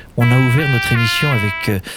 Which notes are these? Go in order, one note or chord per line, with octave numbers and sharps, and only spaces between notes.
E4
G4
F4
E4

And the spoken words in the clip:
on a ouvert notre émission avec euh,